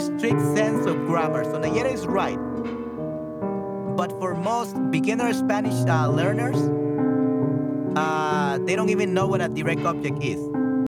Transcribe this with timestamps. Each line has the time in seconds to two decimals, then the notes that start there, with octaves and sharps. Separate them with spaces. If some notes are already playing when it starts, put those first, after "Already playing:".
Already playing: F3 D4
0.30 D3
0.75 B3
1.19 D#3
1.64 D#2
2.08 B3
2.53 A#3
2.97 D#3
3.42 G3
3.86 G3
4.31 G3
4.75 C4
5.20 C4
5.64 B2
6.09 D3
6.53 D3
6.98 C4
7.42 D3
7.87 F#3
8.31 F#3
8.76 F#3
9.21 D2
9.65 D3
10.09 D3
10.54 C4